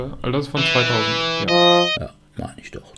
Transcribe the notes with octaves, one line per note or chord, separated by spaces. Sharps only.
E3
F3 D#5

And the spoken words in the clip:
also das ist von 2000, ja. Ja, meine ich doch.